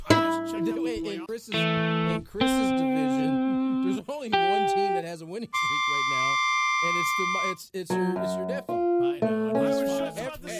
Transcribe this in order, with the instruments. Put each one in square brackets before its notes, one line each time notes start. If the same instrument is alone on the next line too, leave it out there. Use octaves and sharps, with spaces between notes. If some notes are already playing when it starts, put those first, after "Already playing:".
[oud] E4
[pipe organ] E3 [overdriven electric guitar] A3
[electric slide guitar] C4
G4
[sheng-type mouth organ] C6 D6
[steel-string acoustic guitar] F#3
F#2
F4
A3
C#4